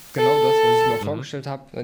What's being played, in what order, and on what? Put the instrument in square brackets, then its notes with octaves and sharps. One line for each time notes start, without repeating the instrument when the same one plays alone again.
[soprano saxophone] A4